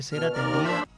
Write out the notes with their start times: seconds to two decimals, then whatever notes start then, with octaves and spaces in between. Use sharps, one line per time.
0.12 B2 F6
0.33 D#2 D#3 A#4 D5 F6
0.64 D4 C5 E5 B5 E6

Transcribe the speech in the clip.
ser atendida